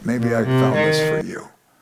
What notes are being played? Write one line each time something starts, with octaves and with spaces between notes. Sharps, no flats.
A#2
C3
D#3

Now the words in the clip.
Maybe I found this for you.